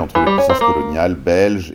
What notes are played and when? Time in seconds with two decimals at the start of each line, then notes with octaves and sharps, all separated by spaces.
0.15 E3
0.27 G3
0.38 C#4
0.50 C4
0.61 A#3